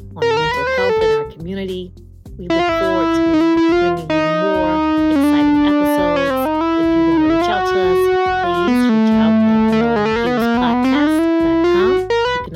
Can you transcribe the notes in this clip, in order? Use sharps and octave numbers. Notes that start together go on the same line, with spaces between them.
A#4
A4
A#4
B4
C5
B4
A4
A4
E4
F4
E4
D#4
E4
E4
F4
D#4
C#4
D4
C#4
C4
D#4
E4
D#4
E4
F4
F#4
F4
B3
A3
A3
A#3
G#3
A3
A#3
B3
A3
A#3
B3
A#3
B3
C4
D4
D#4
E4
F4
F#4
A#4
B4